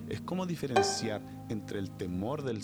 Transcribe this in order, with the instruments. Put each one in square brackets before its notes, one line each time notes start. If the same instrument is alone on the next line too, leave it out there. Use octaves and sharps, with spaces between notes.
[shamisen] G4 G5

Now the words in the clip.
es cómo diferenciar entre el temor del